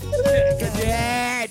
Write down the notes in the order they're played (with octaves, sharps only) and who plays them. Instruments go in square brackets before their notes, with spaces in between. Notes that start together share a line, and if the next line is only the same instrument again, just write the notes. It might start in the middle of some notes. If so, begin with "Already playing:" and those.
[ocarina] D5
B4
C#5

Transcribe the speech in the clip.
I got dead.